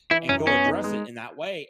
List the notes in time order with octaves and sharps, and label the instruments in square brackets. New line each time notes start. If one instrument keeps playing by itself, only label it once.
[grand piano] E3 [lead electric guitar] E4
[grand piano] F#2 [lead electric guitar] C#4
[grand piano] B3 [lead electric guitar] C#4
[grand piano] D#4
G#3